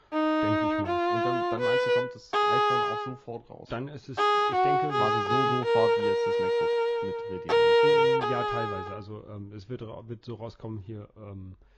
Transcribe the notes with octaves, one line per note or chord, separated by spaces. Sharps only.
D#4
F4
B4
G#4
G#4
F#4
G#4
G#4
A#4
A#4
A#4
G#4